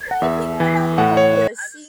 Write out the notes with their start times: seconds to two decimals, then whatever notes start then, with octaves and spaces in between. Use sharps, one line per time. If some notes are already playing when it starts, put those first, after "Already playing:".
0.11 F#5
0.22 E2 E5
0.60 E3
0.98 A2 F#5
1.17 C#5